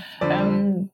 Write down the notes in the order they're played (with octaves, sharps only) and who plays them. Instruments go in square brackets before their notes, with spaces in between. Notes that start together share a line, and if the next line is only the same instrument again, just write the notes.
[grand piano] F2 D3 D5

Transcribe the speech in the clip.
Ähm,